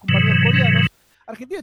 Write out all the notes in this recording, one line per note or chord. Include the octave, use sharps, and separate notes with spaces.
G#2 C3 E3 F#3